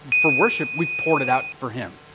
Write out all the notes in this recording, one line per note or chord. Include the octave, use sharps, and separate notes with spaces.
D#7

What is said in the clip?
for worship, we've poured it out for Him.